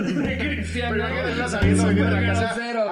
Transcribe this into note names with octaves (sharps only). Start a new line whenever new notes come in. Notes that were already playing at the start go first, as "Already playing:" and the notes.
E2
F#2 D4